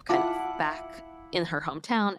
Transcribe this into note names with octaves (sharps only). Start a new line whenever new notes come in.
E4 F4 F#5 A5 D6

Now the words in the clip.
kind of back in her hometown